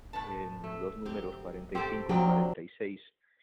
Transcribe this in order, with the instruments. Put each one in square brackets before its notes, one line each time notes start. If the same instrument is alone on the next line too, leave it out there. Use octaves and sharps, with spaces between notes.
[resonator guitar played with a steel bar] A2 B4 A5
[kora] A3
[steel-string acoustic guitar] F#2 [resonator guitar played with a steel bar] C4 G4
[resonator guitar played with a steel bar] A2 A4 [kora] C4 G4 C5
[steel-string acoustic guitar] F3 A#3 G5 [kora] F#3 [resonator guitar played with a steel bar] C4 D4 G4